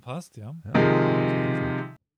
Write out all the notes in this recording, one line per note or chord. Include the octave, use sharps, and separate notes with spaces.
C3 D#3 F3 G#3